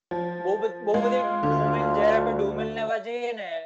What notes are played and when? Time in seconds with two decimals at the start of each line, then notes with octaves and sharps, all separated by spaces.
0.11 F3
0.94 G#3 F4
1.43 D2 D3